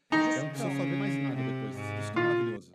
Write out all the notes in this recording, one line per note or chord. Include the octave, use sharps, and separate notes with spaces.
D#3 D#4
C#3
C3
G#2
A#2 F4